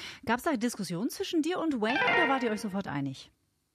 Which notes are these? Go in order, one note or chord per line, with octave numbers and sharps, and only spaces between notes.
A5
G5
B4
F5
A#4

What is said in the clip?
Gab es da Diskussionen zwischen dir und Wayne oder wart ihr euch sofort einig?